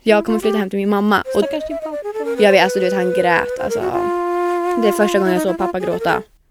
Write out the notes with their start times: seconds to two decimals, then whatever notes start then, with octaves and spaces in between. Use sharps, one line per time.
0.08 E4
0.26 F4
0.42 G4
1.26 C5
1.42 C#5
1.59 D#5
1.70 E5
1.81 D#5
1.92 D5
2.03 G#4
2.14 A4
2.25 A#4
2.37 B4
2.48 C5
2.58 B4
3.58 C5
3.69 A#4
3.81 F#4
3.92 F4
5.25 E4
5.35 D#4
5.47 E4
5.58 F4
5.80 G#4
5.90 A4
6.00 A#4
6.08 A4